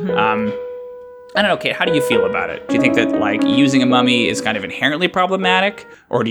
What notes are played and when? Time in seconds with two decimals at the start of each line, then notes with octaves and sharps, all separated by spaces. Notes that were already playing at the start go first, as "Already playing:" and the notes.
Already playing: G#4
0.09 B4
1.35 D#5
1.87 B4
2.12 A#4
2.69 C#4
2.78 D#4
2.88 E4
3.13 D#4
3.39 C#4
3.90 B4
5.42 A#4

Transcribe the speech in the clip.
Um, I don't know, Kate. How do you feel about it? Do you think that like using a mummy is kind of inherently problematic, or do